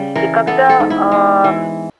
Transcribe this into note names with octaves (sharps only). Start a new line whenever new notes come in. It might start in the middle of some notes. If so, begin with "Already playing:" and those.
Already playing: C#3 G3
E3 A#4
B3 A4
A4
G#2
E4
G#3
E3